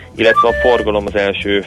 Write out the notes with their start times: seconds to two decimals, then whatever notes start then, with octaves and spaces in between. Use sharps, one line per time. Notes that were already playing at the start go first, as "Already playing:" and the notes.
0.23 C#5
0.35 D6
0.46 D5